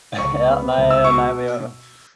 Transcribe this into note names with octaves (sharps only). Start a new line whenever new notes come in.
C#2 C#6
B3
C#2
E6
B2 C#6